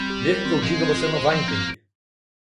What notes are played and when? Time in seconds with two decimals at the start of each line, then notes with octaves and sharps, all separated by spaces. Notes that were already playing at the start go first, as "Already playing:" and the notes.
Already playing: G3 C4
0.10 G4
0.27 A#4
0.45 C4
0.63 F3 G#3
0.79 C4
0.97 F4
1.13 C5
1.31 F3 C4
1.48 A#3 C4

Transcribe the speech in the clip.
Mesmo que eu diga, você não vai entender.